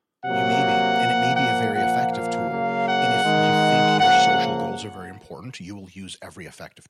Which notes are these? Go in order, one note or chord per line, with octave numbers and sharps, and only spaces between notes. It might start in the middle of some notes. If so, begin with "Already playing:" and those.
C3 F#3 A#3 F#5
A#2 F3 A#3
F#5
A#2 F3 A#3 F#5
F5
C#3 F#3 A#3
F#5
D#3 G#3
C#3 F3 A#3 F#5